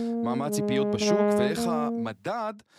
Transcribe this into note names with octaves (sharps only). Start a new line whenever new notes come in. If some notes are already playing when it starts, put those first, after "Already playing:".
Already playing: A#3
G#3
G#3
A#3